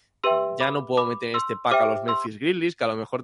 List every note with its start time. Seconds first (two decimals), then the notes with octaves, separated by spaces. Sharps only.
0.24 G4 B4 E5 G5 C6 E6
0.60 B5 D6
0.98 B5 D6
1.34 C6 E6
1.71 G4 C5 E5 G5 D6 F6
2.08 C6 E6